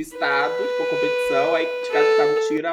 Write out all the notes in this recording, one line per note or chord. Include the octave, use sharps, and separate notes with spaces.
B4
A4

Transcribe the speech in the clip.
estado, tipo, uma competição, aí de cada estado tira